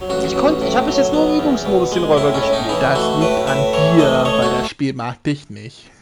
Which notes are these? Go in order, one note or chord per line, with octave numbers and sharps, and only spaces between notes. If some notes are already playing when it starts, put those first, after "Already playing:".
Already playing: F#3
A1 F#4
A1
A2
F#3
B3
E2
B2
G#3
A2 E4
C#4
A2
D#4
E3 E4
A3 F#4
A2 B4
A2 E5
E3 C#5
A3 D#5
A3 C#5
F#4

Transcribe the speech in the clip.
Ich konnte, ich habe bis jetzt nur im Übungsmodus den Räuber gespielt. Das liegt an dir, weil das Spiel mag dich nicht.